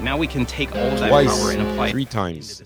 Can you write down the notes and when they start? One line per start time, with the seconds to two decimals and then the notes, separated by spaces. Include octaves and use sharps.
0.75 G#3 C5 F5
1.08 F#4 C5 A6